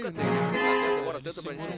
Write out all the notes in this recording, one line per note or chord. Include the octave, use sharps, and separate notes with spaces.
A#2 C#3 F3 F#3 G#3 A#3
C4 F4 G#4 A5 B5 C6